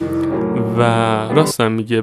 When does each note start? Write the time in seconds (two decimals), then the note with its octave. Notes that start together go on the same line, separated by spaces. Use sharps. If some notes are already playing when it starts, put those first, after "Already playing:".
Already playing: F2 C3 D#3 G3 A#3 E4
0.31 A2 F#3 A#3 C#4
1.29 D3 G3 B3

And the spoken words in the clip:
و راستم میگه.